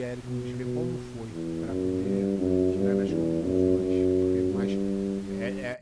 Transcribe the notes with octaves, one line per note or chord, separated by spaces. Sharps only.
B2
B2
E2
F#2
G2
F#2
G2
E2
F#2
F#2
G2
G2